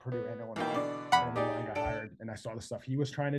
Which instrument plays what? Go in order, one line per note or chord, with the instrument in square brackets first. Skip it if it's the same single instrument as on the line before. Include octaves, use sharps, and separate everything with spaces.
[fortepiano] B3
[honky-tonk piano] B1 A#3 G5 [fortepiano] B2 E3
[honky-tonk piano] D3 D5
[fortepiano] E2 [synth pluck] F#5 B5
[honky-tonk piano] D#4 [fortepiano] G4 G#4 D5
[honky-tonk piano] D4 A4 D7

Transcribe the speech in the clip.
Purdue and Illinois. And then when Ryan got hired and I saw the stuff he was trying to